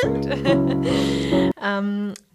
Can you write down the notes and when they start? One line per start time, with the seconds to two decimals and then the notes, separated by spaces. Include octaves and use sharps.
0.03 C#2
0.46 C#3 F#3 C#4 E4
0.88 C#2
1.31 C#3 F#3 C#4 E4